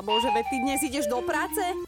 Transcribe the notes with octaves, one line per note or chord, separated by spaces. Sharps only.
A#5
G#5
G5
D5
F4
D#4
D#4
F4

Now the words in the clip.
Bože, veď ty dnes ideš do práce?